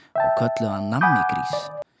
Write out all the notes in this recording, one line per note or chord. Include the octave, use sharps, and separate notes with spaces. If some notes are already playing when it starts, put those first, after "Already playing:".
E5 G5 A5
F#5 G#5 B5 D6 D#6 G6
D5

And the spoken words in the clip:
og kölluði hann nammi grís.